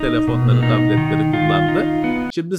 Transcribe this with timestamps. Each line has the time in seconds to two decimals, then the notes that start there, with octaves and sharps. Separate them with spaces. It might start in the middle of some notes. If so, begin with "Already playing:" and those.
Already playing: D#4
0.28 B2
0.63 D#4
0.97 D#3
1.33 F4
1.68 D#4
2.04 B3